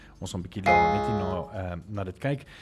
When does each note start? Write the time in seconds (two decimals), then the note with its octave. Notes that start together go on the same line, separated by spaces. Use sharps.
0.66 C#2 F5 G#5